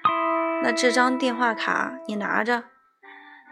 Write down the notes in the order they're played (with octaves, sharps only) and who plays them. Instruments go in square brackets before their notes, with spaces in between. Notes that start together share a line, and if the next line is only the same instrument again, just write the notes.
[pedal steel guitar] E4 C6 D#6